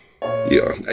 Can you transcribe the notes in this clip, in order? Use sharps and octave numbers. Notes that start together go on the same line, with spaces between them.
A#2 C#5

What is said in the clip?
ja,